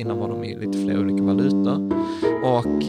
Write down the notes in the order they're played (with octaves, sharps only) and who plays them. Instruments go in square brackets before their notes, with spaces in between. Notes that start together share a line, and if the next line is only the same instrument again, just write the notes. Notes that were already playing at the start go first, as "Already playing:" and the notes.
[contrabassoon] A#2
G2
[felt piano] E4
E4 G#4 A#4
[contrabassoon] D2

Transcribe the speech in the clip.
innan var de i lite fler olika valutor. Och